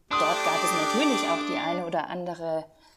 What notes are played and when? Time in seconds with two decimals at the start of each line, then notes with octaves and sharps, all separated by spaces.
0.11 A3 D4 G4 C6 D6 D#6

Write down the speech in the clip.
dort gab es natürlich auch die eine oder andere